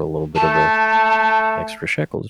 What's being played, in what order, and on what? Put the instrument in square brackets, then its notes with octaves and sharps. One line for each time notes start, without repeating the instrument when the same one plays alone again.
[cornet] A3 [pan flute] A5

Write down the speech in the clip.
a little bit of a extra shekels